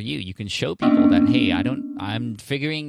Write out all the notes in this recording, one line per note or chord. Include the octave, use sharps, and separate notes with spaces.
A#3 B3 C#4 D4